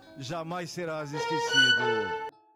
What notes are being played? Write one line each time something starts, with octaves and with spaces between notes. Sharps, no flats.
A#4
F#6
A4